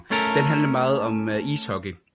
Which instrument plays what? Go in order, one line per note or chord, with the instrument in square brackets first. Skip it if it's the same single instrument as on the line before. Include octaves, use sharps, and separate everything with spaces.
[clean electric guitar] A3 C#4 A4 A#4